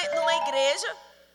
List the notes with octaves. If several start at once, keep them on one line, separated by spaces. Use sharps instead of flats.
D5
E5
A#5
B5
G#5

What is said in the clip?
numa igreja,